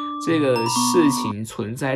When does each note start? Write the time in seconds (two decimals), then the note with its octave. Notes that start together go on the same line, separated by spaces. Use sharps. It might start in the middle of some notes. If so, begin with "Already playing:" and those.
Already playing: D4 D6
0.30 B2
0.56 A#5
0.66 B5
0.76 B3 C#6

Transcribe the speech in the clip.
这个事情存在。